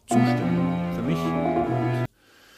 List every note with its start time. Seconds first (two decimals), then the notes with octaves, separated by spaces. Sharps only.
0.11 B2 B3 F4
0.27 D4
0.42 F2 F3 C4
0.57 C4
1.04 E2 E3
1.25 E4
1.35 D4
1.45 F4
1.56 F4
1.65 B2 B3 E4
1.82 E4